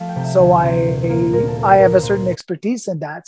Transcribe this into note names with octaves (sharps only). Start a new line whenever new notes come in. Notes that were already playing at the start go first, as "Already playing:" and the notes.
Already playing: F3 A3 F5 A5
G5
C3
E5
D2
C3 C5
A#2
A#3
A#2 A#4
A4
A#3
A#4
A#2 A#4
A#2 C5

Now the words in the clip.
So I I have a certain expertise in that.